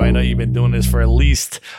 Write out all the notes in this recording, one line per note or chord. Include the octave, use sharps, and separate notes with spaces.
B1